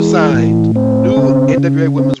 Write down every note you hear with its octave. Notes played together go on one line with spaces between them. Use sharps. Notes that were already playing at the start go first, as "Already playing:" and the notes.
Already playing: E3 G#3
A2
C4
C#3
C#3
C4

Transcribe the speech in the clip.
signed new NWA Women's